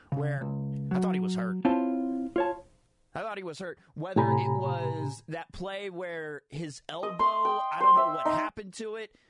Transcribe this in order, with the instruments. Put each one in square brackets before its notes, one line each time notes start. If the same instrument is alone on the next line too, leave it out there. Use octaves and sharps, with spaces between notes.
[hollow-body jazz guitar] C#3
C#2
F#3
C4 E4 F4 C#5 A5
F4 C#5 A5
[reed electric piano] A2 C3 G4 G#5 A#5 B5
[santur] D#5
C6
G5
C5
E5
D#4